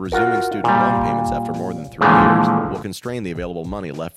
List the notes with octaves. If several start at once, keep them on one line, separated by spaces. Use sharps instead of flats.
F4 F#4 A#4
A#2 G3
A#2 D3 E3 F3 G#3 A3